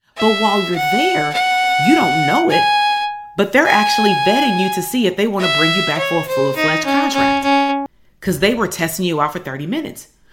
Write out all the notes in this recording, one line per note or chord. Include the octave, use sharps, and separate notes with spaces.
E5
F#5
F#5
G#5
G#5
E5
C#5
C5
D#4
C#4
C#4
C#4